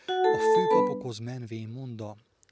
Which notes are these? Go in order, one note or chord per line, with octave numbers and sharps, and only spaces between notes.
F#4 F#5
A3 E4 A4 A5
A4 A5
A4 A5
G3 B3 D4 B4 B5